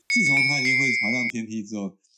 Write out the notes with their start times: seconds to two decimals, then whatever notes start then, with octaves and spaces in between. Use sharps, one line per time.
0.10 C#7
0.26 C#7
0.37 D7
0.65 C7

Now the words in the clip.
自从他已经会爬上天梯之后，